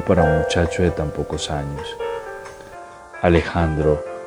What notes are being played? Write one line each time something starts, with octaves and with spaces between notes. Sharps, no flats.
B4 C5 E5 F5 G5 G6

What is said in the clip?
para un muchacho de tan pocos años. Alejandro